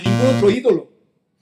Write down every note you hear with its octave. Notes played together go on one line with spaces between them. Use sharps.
A#2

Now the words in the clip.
ningún otro ídolo.